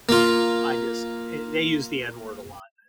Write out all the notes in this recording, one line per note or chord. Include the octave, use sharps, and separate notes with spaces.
A#3 F4